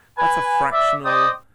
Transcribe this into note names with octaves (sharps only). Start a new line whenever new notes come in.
B4 G#5
D5 E5
C5 D5 D#5 G5 D#6